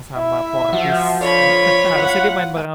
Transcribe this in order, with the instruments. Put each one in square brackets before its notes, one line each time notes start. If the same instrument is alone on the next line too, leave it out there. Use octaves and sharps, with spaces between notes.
[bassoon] E4 [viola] E5
[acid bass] F3 [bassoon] F#4
[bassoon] D3 [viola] F4 [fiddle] C#5 B5
[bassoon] F4 [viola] F#5